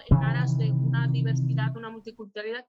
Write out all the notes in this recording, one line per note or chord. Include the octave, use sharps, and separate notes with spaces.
C3 D#3 E3